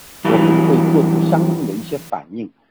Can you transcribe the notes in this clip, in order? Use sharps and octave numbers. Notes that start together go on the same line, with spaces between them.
F#2 E3 G3